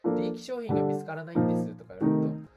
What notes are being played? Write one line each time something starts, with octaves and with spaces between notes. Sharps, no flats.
F3 A#3 D4 F4 A4
D3 G3 D4 A4
A#2 F3 A#3 D#4
C3 D#3 A3 D#4 A#4